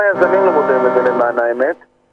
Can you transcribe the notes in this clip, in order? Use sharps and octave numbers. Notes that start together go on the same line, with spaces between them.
C3 D#3 G3